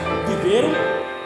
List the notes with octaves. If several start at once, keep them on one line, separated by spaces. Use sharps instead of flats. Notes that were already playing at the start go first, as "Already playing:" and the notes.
Already playing: E2
E3 A4
G3
G3
E3
A4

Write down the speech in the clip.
viveram